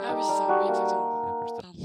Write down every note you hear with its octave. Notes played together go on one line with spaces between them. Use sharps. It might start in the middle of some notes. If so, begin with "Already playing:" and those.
Already playing: G3 G4 A4
D#4
G3
G3 F#4
A#3